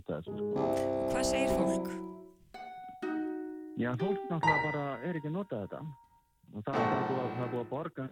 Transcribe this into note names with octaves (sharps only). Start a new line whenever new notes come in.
G#2 G#3
C2 G2
F#3 E4
F#5
D#4 F#4
G4
A#5 B6
A#1 G#2 F3 A4 F#5 C#6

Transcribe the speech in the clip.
út af þessu sko. Og hvað segir fólk? Já, fólk náttúrulega bara er ekki að nota þetta það, það, er búið, það er búið að borga